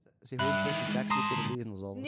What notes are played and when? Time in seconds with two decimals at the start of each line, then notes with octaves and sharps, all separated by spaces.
0.39 G2 E5 B5 F#6
0.65 D#3 E3
0.88 G#3
1.10 G#2 A5 A#5 C6 D#6
1.36 D3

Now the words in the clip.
Ze gewoon Percy Jackson kunnen lezen als alles.